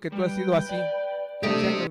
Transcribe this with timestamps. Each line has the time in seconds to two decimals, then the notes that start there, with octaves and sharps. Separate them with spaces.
0.12 G3 B4 G5
0.69 D5
1.43 A3 D4 D#4 G4 C5 D#5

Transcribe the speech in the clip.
que tú has sido así 15 años